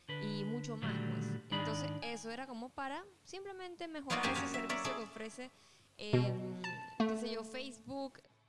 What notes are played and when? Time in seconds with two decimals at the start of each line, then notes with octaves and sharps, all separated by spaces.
0.09 D3 B4
0.82 A#2 D3 D#3 F#3 G3 A3
1.52 G#2 D#3 D4 D#4 D5 B5
2.03 G#5
4.10 F#3 A#3 D#4 F4 F#4 D5
4.23 F#2 A#3 G4 G#5 A5
4.35 F#3 C#4 F4
4.54 E5
4.69 A#4 C#5 D5 E5
4.85 E4 G#4 A4 D5
6.13 B2
6.64 A5
7.00 A3